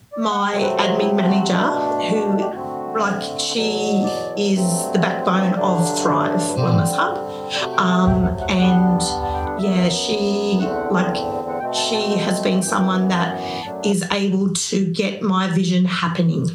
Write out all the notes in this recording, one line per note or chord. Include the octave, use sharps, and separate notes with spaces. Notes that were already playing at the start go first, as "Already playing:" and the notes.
D5
E5
F#5
G5
C3 F#3 A3 C4 A5
B4
A4
F#4
E4
F#4
B2 A3 D4
G4
D3 A3 C4 F#4
E2 B2 F#3
D5
G2 F#3 A3 C4
B4
C5
D5
E5
G2 D3 F#3 A3 D4 D5
C5
B4
D3 G3 C4 C5
C3 F#3 A3 D5
G5
A5
G5
F#5
F#5
D3 G3 B3 D4 F#5
A5
G5
F#5
F#2 F#3 B3 E5
E2 D3 A3 C4 F#5
F#5
B2 A3 C4 G5
A5
A5
G5
F#2 E3 B3 G5
F#2 F#3 A3 D4 A5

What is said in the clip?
my admin manager, who like she is the backbone of Thrive Wellness Hub, um, and yeah, she like she has been someone that is able to get my vision happening.